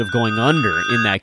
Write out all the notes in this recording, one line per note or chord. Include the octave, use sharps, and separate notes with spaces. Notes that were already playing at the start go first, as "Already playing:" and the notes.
Already playing: G6
F#6
D#6
F#6
D#6
F#6
G6
D#6 G#6